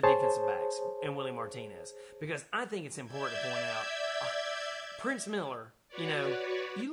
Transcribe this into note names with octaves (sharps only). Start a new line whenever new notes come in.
G#4 C5 C#5 A5
D5 E5 E6 G6 G#6
F#4 B4 C#5 D5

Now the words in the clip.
defensive backs and Willie Martinez because I think it's important to point out uh, Prince Miller. You know, you